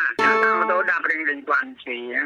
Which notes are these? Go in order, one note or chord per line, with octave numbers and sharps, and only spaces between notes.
A3 A4